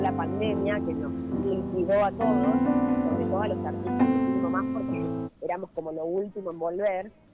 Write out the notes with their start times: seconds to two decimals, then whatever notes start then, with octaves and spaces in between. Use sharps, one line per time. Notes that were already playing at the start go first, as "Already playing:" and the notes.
Already playing: G2 D3 A3 C4
0.42 F2 E3 A3
1.31 E2 B2 G3
2.21 F2 D3 A3 B3
2.43 C4
2.65 B3 D4
2.88 B3
3.10 G2 F3 A3
3.87 B3
3.99 B2 A3 C4
4.88 A2 E3 A3